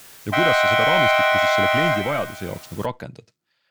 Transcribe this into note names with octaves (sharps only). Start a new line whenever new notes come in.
D#5 E5 F#5 G5 C6